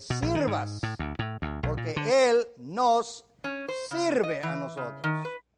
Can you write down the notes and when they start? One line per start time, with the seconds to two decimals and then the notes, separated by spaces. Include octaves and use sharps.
0.10 B2
0.22 A#1
0.35 D#3
0.47 G#2
0.83 A2
0.99 D2
1.19 A2
1.42 D2
1.63 B1
1.77 A#2
1.96 D3
3.44 C#4
3.68 C5
3.91 C#3
4.23 D#5
4.43 E3
4.77 C#3
5.04 D#3
5.25 B4